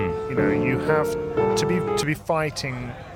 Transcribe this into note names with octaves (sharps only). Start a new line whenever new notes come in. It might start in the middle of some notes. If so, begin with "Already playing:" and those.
Already playing: F#3 A3 A4
F2 D3 F#3 A3 A4
A#4
A#2 G3 A4
G#4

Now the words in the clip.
You know, you have to be to be fighting